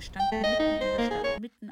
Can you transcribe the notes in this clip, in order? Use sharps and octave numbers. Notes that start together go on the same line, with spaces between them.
G5
A3
D#5
D#4
C5
A#3
G#4
C#5